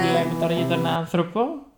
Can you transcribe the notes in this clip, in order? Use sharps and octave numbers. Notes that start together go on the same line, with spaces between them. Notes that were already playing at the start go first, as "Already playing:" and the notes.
Already playing: C3
B3
E3
E4
C3
B3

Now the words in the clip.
που λέμε τώρα για τον άνθρωπο.